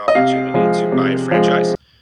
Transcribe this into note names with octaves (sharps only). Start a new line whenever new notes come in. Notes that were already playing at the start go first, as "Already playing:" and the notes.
D#5
C3 F5
F3 G#3
C3
F3 G#3